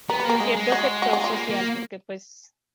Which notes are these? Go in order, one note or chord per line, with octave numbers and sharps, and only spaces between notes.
B3 A#4
B4
A#3 A#4
G#3 G#4
G#3
F#4
F#4
F4
F4
A#3
A#3